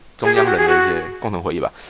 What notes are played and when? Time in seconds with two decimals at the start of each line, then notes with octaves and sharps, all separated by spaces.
0.24 G#4
0.35 G4
0.46 F#4
0.57 G#4
0.68 F#4